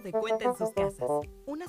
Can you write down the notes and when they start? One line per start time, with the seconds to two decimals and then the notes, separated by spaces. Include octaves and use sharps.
0.14 A3
0.29 A3
0.44 B3
0.61 A3
0.77 G3
1.01 B2
1.08 D3